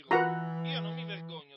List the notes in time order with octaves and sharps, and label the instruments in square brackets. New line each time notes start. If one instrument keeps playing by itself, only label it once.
[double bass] E3 [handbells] F4 F#4 A#4 [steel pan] B4 F#5 A#5